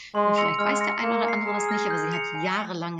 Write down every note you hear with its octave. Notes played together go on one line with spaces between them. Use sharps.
G#3 C6
E6 A#6 C#7 F7
G#3 F6
A#6 C#7
A#3 A#5
F6 C7
G#4 A#5
F6 A#6
G6
C#7 F7
G#5